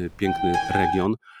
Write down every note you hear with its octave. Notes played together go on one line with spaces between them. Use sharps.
G5
G#5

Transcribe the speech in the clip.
piękny region.